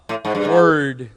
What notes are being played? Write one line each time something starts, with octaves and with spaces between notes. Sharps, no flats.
A2
G#2
G2
G#2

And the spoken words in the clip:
word.